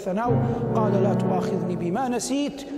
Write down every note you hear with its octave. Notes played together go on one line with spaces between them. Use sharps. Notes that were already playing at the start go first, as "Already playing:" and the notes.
A1 G#2 C3 A3 A#3 C4
B2 D3 F#3 A3